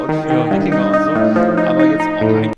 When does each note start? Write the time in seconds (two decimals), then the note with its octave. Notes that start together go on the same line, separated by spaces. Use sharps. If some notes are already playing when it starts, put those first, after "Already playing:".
Already playing: D#4
0.09 D#3
0.30 D#3
0.51 G2
0.72 D#4
0.93 D#4
1.15 A2
1.36 F3
1.57 D#4
1.79 D#4
2.00 D#4
2.21 A2